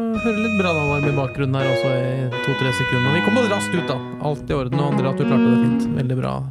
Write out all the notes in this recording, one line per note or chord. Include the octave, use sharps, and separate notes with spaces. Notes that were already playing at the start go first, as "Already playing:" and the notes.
F#2 D#5
F#2
A#2
G#2
G#2
A#2 C#5
B2 B4
G#2
F#2
F#2
G#2
B2
B2
C#3
E3
G#3
F#3
A#3
D#3
C#3
B2
A#2